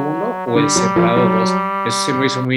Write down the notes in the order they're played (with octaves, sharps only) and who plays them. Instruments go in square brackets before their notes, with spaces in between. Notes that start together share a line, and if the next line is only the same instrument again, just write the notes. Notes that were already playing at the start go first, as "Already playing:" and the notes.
Already playing: [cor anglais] F#3
F#3
[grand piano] D3 [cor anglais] G3
[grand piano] F#3
F3
F#3